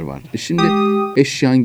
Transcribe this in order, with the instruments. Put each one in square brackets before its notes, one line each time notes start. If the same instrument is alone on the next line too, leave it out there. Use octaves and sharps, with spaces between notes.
[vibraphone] G#3 [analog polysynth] G4 D#6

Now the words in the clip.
var. E şimdi eşyan